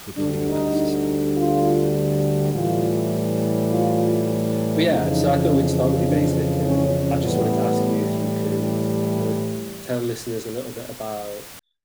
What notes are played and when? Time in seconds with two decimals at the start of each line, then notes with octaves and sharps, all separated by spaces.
0.16 D2 D3 G3 D4
0.46 D#4
1.34 F4
2.52 A2 E3 G3 F4
3.69 F4
4.87 F2 C#3 E3 D#4
6.04 D4
6.64 C#4
7.22 A2 E3 G3 B3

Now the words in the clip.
for building a better system. But yeah, so I thought we'd start with the basic, and I just wanted to ask you if you could kind of tell listeners a little bit about